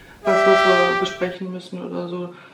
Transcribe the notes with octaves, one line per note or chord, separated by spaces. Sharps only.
G4 E5